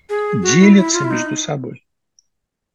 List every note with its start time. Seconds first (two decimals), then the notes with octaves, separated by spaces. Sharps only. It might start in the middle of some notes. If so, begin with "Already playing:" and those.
0.10 G#4
0.42 F#4
0.60 E4
0.77 E4
0.93 F4
1.04 E4
1.10 D#4